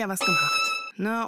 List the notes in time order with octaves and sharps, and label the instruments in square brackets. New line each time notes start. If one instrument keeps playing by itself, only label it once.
[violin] E6